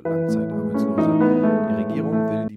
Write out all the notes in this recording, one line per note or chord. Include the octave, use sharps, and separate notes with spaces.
E3 B4
A2
G#3
A2 C#4
E3 D#4
A2 B3
G#3 A3
A2
E3
A2 A3